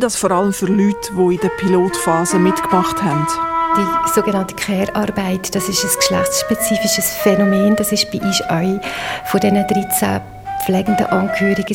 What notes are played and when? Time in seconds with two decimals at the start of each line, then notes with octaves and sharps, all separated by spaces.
0.25 B4
0.65 A#4
1.36 A4
1.47 A#4
1.88 F4
2.29 D#4
2.49 E4
2.69 E4
3.10 E4
4.74 F4
5.55 F#4
5.75 B4
5.96 C#5
6.38 D#5
6.57 E5
7.18 D#5
8.21 F5
8.41 F#5
8.83 F5
9.03 F#5
9.23 F#5
10.46 G5
10.86 F#5
11.07 F5
11.27 E5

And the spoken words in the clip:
das vor allem für Leute, die in der Pilotphase mitgemacht haben? Die sogenannte Care-Arbeit, das ist ein geschlechtsspezifisches Phänomen. Das ist bei uns auch von diesen 13 pflegenden Angehörigen